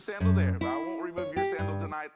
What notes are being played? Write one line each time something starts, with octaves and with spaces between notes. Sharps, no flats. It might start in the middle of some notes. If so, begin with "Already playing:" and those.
F#2
E4
C#5
G4
G2